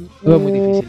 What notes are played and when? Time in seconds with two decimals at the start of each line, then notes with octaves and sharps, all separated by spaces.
0.24 G3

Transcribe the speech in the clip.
Lo veo muy difícil.